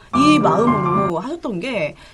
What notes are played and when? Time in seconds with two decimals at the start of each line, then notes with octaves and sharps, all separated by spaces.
0.13 D2 D6
0.41 C3 G3
0.67 D2 C6
0.85 D6
0.94 C3 G3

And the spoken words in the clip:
이 마음으로 하셨던 게